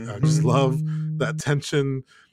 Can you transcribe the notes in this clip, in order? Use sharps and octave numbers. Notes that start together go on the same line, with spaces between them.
D#3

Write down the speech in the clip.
I mhm. just love that tension